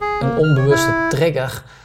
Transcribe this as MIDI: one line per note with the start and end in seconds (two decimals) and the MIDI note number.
0.01 0.21 68
0.21 0.38 58
0.43 0.56 89
0.57 0.66 73
0.71 1.10 64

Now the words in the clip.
een onbewuste trigger